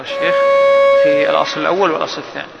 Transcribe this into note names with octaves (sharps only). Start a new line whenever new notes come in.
C#5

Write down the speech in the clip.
الشيخ في الأصل الأول والأصل الثاني.